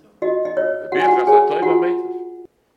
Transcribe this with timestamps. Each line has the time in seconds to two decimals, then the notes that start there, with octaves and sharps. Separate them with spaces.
0.22 F#4 D#5
0.45 D#5
0.57 C#5
0.92 F#4 F#5
1.00 G#5
1.08 F#4 F#5
1.27 G#4 C#5 G#5
1.62 F4 F#4 F#5